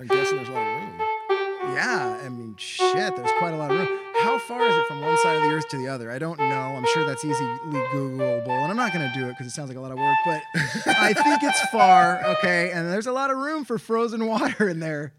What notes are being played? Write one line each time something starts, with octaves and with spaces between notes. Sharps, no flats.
G4
A4
A4
G4
F#4
F#4
F#4
A4
G4
A#4
A#4
A#4
A4
A#4
A#4
C5
D5
A5
G5
A5
G5
A5
G5
F#5
D#5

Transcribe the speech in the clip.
I'm guessing there's a lot of room. Yeah, I mean, shit, there's quite a lot of room. How far is it from one side of the earth to the other? I don't know. I'm sure that's easily Googleable, and I'm not going to do it because it sounds like a lot of work, but I think it's far, okay? And there's a lot of room for frozen water in there.